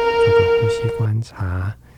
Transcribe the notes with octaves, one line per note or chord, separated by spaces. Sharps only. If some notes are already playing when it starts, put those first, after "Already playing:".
Already playing: A#4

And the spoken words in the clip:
做个呼吸观察，